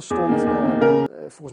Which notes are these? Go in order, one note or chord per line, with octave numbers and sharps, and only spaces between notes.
E2 G#4
D#3 A#3
E2
D#3 A#3
C#3 A#4